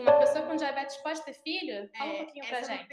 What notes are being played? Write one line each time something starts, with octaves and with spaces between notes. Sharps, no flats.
C#5 D5 A5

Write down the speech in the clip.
Uma pessoa com diabetes pode ter filho? Fala é, um pouquinho pra essa gente.